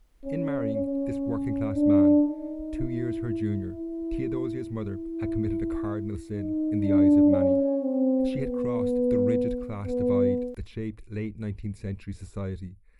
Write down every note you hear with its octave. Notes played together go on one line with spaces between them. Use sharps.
C#4
C#4
D4
D#4
E4
E4
E4
E4
D#4
D4
C#4
C4
B3
B3